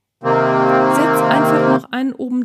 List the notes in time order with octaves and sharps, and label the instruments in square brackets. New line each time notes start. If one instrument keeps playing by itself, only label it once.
[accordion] C3 D#3 A#3 C4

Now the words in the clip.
Setz einfach noch einen oben